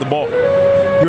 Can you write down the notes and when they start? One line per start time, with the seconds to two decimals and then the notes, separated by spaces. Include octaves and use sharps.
0.23 A#4
0.32 B4
0.43 C#5
0.84 C#5